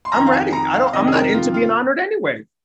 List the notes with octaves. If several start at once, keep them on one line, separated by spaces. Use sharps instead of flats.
C6
F2 D#3 A#5
F5
G#5
A#5
F5
F2 C3 D#3 D#5
G#4
A#4
F4
F4